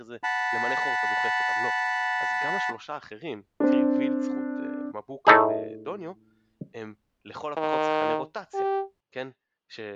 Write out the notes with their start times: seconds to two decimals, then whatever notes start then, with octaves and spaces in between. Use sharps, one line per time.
0.23 F#5 A5 B5
3.60 C4 D4
5.27 A2 A3 D#4 G#4
7.57 D#3
8.54 G4